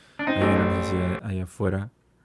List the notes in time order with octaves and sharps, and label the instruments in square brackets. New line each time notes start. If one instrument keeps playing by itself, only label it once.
[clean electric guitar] D4
[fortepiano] C4 [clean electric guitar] D#4
[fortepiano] A1
A1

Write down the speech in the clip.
hay una necesidad allá afuera.